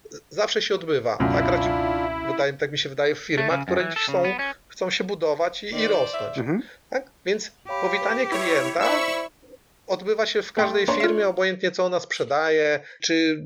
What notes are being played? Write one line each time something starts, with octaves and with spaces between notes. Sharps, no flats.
C#2 F#2 B2 C4 D4 E4 F4
A3
C#3
F#2
E3
A4
C#3
B3
C#4
D#3 C5 D5
E5
G4 C#5 F5 B5
B4
E4 C#5 G6
E4 C5 D5 B5 C#6 E6
A3 G5 C6
A#3 D4 C#5 C6
F4 E5